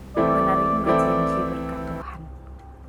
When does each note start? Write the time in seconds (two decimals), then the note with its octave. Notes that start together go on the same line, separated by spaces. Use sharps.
0.16 E3 A3 C4 E4 D5
0.86 E3 A3 C4 E4 D5